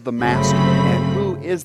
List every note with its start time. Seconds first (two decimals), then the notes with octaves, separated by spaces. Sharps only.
0.21 G1 C#3 F#3 A3 C4 B5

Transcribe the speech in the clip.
the master and who is